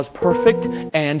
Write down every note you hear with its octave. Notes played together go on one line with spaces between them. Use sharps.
A#4
B3 B4
F3
B3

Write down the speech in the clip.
is perfect, and